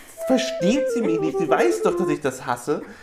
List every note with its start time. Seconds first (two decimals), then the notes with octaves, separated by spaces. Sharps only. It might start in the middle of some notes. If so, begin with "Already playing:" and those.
0.18 E5
0.60 C5
0.74 C5
0.90 A#4
1.04 A4
1.19 G4
1.33 G4
1.47 G4
1.58 A#4
1.69 A4
1.79 A4
1.91 F4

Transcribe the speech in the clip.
versteht sie mich nicht. Sie weiß doch, dass ich das hasse.